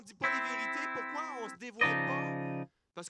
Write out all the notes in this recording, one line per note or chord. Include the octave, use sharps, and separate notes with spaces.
C4 E4
C#3 F3 D#4 D5 D#5